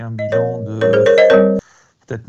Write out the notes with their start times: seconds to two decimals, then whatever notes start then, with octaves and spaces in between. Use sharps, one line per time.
0.19 D#5
0.32 F3 C4 A#4 C#5
0.81 G3 C#4 A#4 C#5
0.93 G#4 C5
1.06 A#4 C#5
1.18 C5 D#5
1.30 G3 C4 A#4 C#5